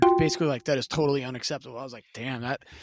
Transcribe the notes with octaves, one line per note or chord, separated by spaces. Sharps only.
F4 F#4 G5 C6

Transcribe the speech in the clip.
basically like that is totally unacceptable. I was like, damn that.